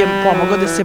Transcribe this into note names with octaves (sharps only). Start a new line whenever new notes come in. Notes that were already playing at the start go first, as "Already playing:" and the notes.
Already playing: G3
F#3
E3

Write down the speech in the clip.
je pomogao da se